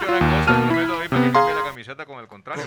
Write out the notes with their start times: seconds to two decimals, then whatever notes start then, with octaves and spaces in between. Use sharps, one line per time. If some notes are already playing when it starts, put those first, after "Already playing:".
0.09 F4
0.21 D#2
0.47 B2 A#3 A5 F6 D#7
0.70 E4 B6
1.12 C3 B3
1.35 G#4 F5 A#5 C6